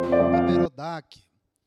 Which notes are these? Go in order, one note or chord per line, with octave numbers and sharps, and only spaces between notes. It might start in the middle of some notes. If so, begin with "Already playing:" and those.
Already playing: F2 C5
D5
F2
F5
F3